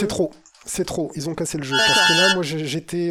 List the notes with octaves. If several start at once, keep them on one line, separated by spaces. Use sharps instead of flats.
A5 F6 F#6 G#6